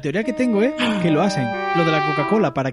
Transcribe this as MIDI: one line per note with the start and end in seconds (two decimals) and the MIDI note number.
0.23 1.48 63
1.03 1.76 55
1.03 2.24 79
1.54 2.35 66
1.54 2.47 67
2.18 2.48 64